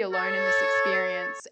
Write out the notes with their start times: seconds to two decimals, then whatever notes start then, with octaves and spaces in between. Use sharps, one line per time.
0.13 A4 C#5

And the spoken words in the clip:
alone in this experience.